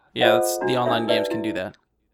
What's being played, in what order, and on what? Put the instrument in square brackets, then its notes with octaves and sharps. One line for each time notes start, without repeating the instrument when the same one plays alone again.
[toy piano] F4 G#4 C5 C#5 D#5 F#5
A4
D4 F#4 C#5 A#5
D4 D#4 A4 A#4 C#5 E5
D#4 B4 D5 E5 A5
E4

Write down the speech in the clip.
Yeah, that's the online games can do that.